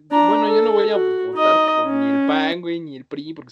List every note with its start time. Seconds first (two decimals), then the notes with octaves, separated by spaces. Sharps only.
0.11 D4 A#5
0.47 A4
0.94 F#4
1.35 D#4 D#5
1.86 C#4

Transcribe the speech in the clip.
bueno, yo no voy a votar por ni el PAN, güey, ni el PRI, porque